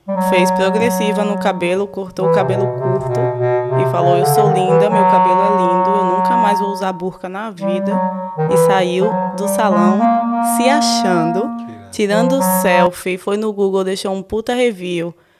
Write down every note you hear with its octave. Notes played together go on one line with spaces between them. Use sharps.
G3
F#3
E3
C3
B2
C3
C3
B2
B2
C3
C#3
D3
D3
D#3
E3
F#3
G3
F#3
D#3
E3
F3
F#3
G3
G#3
A#3
A#3
F3
F#3
F#3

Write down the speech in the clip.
fez progressiva no cabelo, cortou o cabelo curto e falou: Eu sou linda, meu cabelo é lindo, eu nunca mais vou usar burca na vida. E saiu do salão se achando, tirando selfie, foi no Google, deixou um puta review.